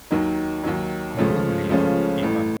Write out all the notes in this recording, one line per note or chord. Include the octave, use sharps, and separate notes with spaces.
D#2 D#3 F#3
D#2 D#3 F#3
C#2 C#3 F3 A3 C#4
C#2 C#3 F3 A3 C#4
A1 A2 A3